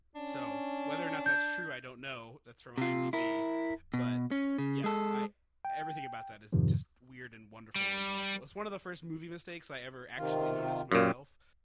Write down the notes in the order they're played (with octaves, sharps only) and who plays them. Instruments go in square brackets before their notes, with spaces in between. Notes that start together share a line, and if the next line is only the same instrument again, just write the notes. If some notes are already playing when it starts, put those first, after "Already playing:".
[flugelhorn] C#4 [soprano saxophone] D4
[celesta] G6
[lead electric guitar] C3 F4
E4 A#4
B2
C#4
C#3
G#3 A4
[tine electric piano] G5
F2 G#2 C3 D#3 F3
[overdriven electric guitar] G3
[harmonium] C3 D#3 F4
[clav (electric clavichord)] F#2 A#2 [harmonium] F4 G4